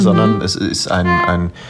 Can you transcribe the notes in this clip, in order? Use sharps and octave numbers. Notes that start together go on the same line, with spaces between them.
G4
F4